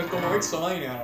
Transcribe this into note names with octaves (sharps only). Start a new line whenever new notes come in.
A2
C3
B2
D3
A#2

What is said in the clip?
es como ExoMiner.